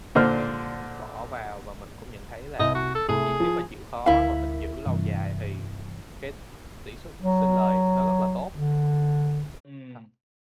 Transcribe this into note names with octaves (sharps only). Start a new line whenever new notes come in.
A#2 D3 C5 F6
C2 D#5
F#4
A4
C2 A3 G#4
F3
D2 E4 A#4 F5 B6
G2 C3 E3
F#3
D3